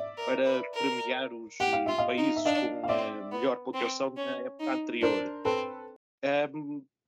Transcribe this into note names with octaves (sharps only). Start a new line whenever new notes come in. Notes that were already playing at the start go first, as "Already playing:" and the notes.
Already playing: D5 E5
A#4
B4
A#4
G4 F#5
F5
F4 E5
D#5 F5
D#4
E5
D4 D#5 F5
F5
C4 D5 E5
B3
C4
C#4
D#4
D4 A#4 C5
C4 A4 B4